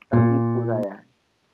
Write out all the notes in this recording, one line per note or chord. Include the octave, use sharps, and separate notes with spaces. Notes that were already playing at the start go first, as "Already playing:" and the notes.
A#2